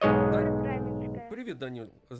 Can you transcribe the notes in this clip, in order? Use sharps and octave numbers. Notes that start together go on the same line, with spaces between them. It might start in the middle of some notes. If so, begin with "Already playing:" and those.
B1 G#2 G#3 C#5 D#5